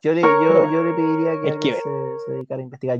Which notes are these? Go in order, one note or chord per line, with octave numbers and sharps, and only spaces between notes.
A#4 C#5 A#5